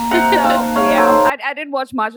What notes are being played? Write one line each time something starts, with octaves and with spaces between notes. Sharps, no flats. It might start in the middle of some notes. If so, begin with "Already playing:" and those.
Already playing: A#3
C3 F#5 A#5
D#3 A#3 F5 A5
C3 C#5 F5
C#5
A4 C5
D#3 A#3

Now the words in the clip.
so yeah. I, I didn't watch much.